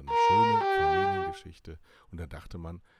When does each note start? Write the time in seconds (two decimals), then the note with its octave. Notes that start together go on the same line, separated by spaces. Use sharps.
0.10 A#4
0.64 G4